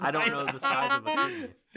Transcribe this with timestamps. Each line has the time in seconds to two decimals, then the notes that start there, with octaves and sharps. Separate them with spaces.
0.21 A#3
0.64 C#4
0.73 C4
0.81 B3
0.90 C#4
1.07 D#4
1.17 C#4